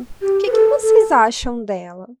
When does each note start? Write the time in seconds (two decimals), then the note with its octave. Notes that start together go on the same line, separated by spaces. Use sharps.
0.21 G4
0.47 B4
0.52 A4
0.83 A4